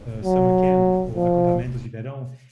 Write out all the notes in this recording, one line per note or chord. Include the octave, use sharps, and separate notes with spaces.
F#3
F3